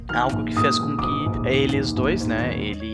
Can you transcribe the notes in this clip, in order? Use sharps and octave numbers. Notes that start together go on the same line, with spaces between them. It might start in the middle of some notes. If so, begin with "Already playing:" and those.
D#3 F6
A#1
A#1 D#6
D#3
D6
G#2 D#6
A#1
D#3
A#1
A#1
G#2
D#3